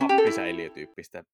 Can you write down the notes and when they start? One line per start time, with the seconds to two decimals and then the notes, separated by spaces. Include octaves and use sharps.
0.01 C#4
0.09 G4
0.18 A4
0.27 E4